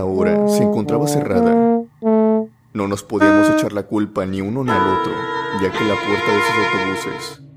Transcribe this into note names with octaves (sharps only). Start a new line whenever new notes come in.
G#3
D3
A#3
A3
D#4
B3 E4 A4 A#4
F4 A#4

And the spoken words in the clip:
ahora se encontraba cerrada. No nos podíamos echar la culpa ni uno ni al otro, ya que la puerta de esos autobuses